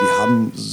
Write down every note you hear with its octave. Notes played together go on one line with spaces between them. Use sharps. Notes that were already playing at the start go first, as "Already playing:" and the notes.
Already playing: B4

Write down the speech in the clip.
Die haben